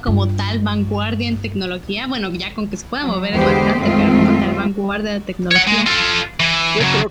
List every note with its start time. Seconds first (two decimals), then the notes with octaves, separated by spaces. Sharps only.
0.07 G2 F4
3.02 F#3
3.36 E2 D3 G#3 B3 G4 C5
3.80 F#2 D#3 G#3 A3 C4 F4
5.52 C#5 F#5
5.67 G#3
5.87 F4 A4
6.40 E3
6.81 C#3 F#3